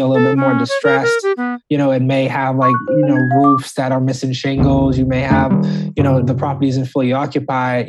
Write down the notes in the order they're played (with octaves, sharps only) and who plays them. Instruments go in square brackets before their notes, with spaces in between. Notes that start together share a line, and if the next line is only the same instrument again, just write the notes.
[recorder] A4
C#4
C#5
A#4
A#4
G4
B3
[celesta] C#6
F#6
C5
D4
G#6
F5
D6
[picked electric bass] G1 D2 B2 D3
F2 D3 A3 D4
D#3 G3
G2 C#3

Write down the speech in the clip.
a little bit more distressed. You know, it may have like you know roofs that are missing shingles. You may have you know the property isn't fully occupied.